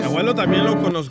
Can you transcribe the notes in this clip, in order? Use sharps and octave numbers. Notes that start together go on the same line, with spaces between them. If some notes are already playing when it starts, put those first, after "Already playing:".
Already playing: C#3 F3 A3 D4
C#3 F3 A3 D4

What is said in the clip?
Mi abuelo también lo cono-